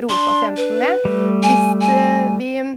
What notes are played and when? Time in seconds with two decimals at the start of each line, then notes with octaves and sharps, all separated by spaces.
0.09 D4 C6
0.57 B4
1.05 G3 A3
1.43 G#5
1.80 G#5